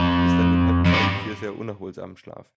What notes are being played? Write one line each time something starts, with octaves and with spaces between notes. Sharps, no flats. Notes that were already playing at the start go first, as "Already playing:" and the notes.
Already playing: F2
F2
G2